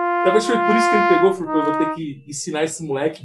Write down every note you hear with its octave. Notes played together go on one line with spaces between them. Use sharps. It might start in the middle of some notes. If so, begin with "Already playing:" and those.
Already playing: F4
F4
D#4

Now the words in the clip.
Talvez foi por isso que ele pegou, falou, eu vou ter que ensinar esse moleque